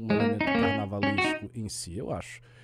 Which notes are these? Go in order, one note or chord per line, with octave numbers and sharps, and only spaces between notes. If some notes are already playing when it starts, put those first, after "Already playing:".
G#3
A#3
D#4
C#4
A#3
C#4
C#4
F#4
D#4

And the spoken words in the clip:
um elemento carnavalesco em si, eu acho.